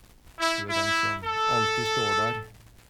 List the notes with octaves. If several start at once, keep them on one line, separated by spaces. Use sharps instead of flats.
E4
E4
A4